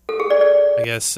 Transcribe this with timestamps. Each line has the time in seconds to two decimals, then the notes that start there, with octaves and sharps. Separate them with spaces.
0.09 A4
0.20 G#4
0.30 D5
0.41 D5